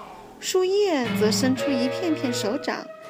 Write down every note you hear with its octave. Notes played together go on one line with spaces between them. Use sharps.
A2 F3 G3 G#4
A#3 F4 A#4 C#5
B4